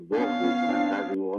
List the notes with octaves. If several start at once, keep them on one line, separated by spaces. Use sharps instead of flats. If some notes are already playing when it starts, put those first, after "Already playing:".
D4
B3 C#4 F5
B3 C#4
C4 D4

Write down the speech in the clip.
بغض می‌کنم. بعضی موقع